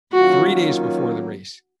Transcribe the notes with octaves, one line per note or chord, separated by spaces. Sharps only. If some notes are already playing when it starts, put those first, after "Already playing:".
D#3 F#3 A#3 C#4 F4 F#4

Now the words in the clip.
three days before the race.